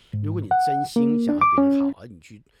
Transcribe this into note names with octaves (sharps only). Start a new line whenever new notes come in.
G#2
F#5
A#3
D4
D6
C#4